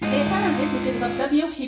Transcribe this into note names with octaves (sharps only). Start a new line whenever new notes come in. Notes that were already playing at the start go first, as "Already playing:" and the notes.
G#2 F4 D#5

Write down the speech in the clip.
هي فعلا قالت له كده طب ده بيوحي